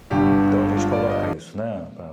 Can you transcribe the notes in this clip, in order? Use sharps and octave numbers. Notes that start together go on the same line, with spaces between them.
G1 G2 D3 G4
F4
D5
D#5